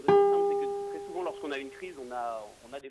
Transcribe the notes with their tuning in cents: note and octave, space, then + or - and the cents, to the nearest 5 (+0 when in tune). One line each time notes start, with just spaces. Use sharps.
G4 +45